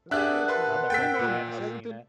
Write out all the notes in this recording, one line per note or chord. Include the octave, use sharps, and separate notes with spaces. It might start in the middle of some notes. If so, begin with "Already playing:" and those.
D4 G4 G#4 A#4 E5 F#5 F#6
B4 A5 C6
G5 E6 G6 A6 B6
A#2 F4